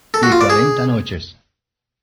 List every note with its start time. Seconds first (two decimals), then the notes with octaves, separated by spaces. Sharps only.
0.14 A4
0.23 F#4
0.32 F4
0.41 D5
0.50 G#4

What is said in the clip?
y cuarenta noches.